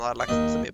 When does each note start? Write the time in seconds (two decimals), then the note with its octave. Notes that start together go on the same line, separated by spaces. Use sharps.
0.20 D5
0.28 D#2 D#3 D#5